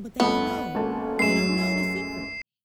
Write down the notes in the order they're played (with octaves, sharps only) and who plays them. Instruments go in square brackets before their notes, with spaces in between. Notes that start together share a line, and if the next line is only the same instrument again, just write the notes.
[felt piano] G1 F2 A3 [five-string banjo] B3
[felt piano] G#1 A5 [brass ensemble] A#3 C#4 A4
[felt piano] F#2 A2 G#3 [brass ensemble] F#3 [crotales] C7 E7